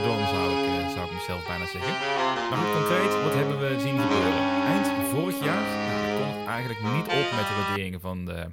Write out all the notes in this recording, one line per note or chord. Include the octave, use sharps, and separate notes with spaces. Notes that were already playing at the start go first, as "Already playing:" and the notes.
Already playing: C#3 G#4
A#4
G4
C3 G4
C#3
C3 F4
A#2
G#2 D#4
C4
C#4
C#4
G2
G#2
G2
G#2 G4
G#4
A#4
G#2
F3
D#5
G3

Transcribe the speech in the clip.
Don, zou ik, eh, zou ik mezelf bijna zeggen. Maar goed, concreet, wat hebben we zien gebeuren? Eind vorig jaar, nou, dan kon het eigenlijk niet op met de waarderingen van de,